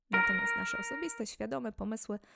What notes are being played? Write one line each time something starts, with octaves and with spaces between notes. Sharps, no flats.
A#4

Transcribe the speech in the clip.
Natomiast nasze osobiste, świadome pomysły